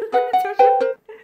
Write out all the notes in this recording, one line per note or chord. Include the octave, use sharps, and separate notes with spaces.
G#4 B4 F#5
F#5
B4 C5 G5
A#4 C5